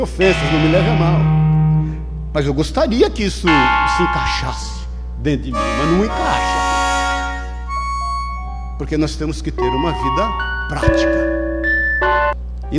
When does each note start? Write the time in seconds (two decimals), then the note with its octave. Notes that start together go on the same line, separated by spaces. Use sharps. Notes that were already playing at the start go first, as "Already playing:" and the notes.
0.22 D#3 E5
3.47 G#5 A5 C6 C#6 F6 F#6
5.54 C#4 D#4 D5
6.09 C#4 F#4 A#4
7.69 C#6
9.58 F#4 A#5
10.00 A#5 C#6
10.40 F#6
10.83 E4 C#5 D5
11.64 A6
12.01 F#4 D5 A5 C6 F#6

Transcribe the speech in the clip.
ofensas, não me leve a mal. Mas eu gostaria que isso se encaixasse dentro de mim, mas não encaixa. Porque nós temos que ter uma vida prática. E